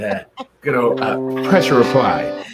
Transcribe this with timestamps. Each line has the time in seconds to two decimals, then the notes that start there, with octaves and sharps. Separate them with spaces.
0.73 C3
1.45 B3 D4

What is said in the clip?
That uh, good old uh, pressure applied.